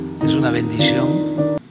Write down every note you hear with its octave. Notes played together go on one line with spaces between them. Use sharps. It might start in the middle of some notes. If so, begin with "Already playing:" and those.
Already playing: F2 D#3 D#4 G4
F2 D#3 D#4
F2 D#3 D4 F4
D#4
D#3 D4